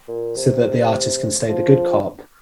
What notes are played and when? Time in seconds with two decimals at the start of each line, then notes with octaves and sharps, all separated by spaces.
0.08 A#2
0.37 C3
1.49 F3